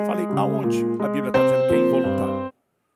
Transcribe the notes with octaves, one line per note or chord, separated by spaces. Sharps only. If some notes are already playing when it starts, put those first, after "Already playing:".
Already playing: G#3 G#4
C#3 G3
A#2
G#3
C3 C4 C5
F3 A#3
G2